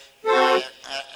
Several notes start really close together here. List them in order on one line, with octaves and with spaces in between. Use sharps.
A4 C5 F#4 C4